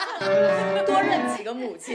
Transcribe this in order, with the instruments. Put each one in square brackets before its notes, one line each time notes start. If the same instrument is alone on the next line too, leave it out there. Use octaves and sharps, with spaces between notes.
[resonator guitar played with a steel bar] G3
G#3
F#3
G3
C#4 D#4
D#4 F4
A3 B3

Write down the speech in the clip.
多认几个母亲。